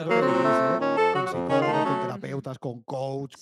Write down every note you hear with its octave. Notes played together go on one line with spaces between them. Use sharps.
F#3 A#3
C4
A#2
C4
A3
A#2
D#3 C#4
F2 A4
F#3 F#4
F#4
F2
D#3 C#4
F4
A3
D#4
F#3 C#4